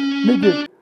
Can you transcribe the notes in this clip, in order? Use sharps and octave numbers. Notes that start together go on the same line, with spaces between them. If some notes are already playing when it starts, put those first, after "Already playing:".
Already playing: C#4
D4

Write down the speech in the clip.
Nedir